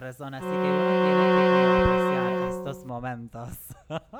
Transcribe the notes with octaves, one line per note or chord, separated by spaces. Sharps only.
F#3 C5